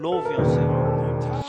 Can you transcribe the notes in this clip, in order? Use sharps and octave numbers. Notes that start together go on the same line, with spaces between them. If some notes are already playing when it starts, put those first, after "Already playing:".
Already playing: B4
A4
A#4
E1 D#2 C#3 B4
C5
A4